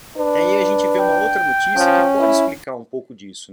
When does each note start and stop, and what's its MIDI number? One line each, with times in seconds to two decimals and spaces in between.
0.17 1.44 62
0.17 1.43 71
1.00 2.21 79
1.76 2.05 53
1.76 2.50 61
2.20 2.46 64